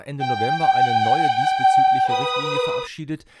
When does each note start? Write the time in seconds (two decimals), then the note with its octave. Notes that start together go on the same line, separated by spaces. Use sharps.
0.20 G5
2.08 B4 D#6